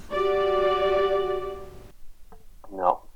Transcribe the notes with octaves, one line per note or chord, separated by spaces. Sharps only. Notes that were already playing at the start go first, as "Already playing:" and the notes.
F#4 G4 D5